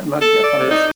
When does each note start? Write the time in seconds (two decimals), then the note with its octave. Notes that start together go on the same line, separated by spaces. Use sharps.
0.21 A4
0.44 D5
0.60 C3
0.71 D#4